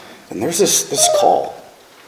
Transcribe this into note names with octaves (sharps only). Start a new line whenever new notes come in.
D#5
F5
D#5
D5
G5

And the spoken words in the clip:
then there's this, this call.